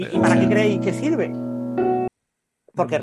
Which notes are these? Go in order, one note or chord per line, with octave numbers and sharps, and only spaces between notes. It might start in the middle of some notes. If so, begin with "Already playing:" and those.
B2 F#3 A3 E4
F#4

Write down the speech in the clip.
¿Y, para qué creéis que sirve? Porque mm.